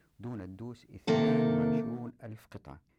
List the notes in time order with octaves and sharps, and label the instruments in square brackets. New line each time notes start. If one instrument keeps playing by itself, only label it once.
[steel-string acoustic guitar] C3 D#3 A#3 A4